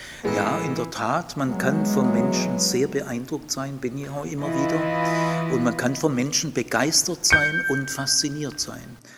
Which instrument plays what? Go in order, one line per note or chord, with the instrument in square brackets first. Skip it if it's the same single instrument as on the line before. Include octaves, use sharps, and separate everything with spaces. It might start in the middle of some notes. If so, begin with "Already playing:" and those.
[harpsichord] A1 D#4 [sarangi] E3 [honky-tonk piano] G#3 B3
[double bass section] E3 F#3 G#3 B3
[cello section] E3 E4 F4 B4 D#5
[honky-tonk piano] G6 C#7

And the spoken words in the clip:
Ja, in der Tat, man kann vom Menschen sehr beeindruckt sein, bin ich auch immer wieder. Und man kann vom Menschen begeistert sein und fasziniert sein.